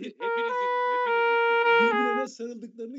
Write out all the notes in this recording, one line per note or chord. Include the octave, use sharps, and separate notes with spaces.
A#4
B4
A#4
A#4
G#4